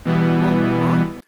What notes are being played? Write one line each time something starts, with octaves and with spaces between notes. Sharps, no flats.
B2 E3 G3 B3